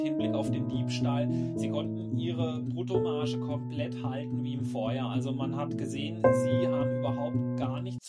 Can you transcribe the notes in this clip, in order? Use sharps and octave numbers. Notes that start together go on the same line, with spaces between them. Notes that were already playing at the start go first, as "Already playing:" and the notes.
Already playing: D#4
A2
B2
B2
B2
E3
A2
A2
B2
B2
B2
B2 A4
B2
B2
B2
B2
B2
B2
B2
B2
E3
A2
A2
B2 C5
B2
B2
B2
B2
B2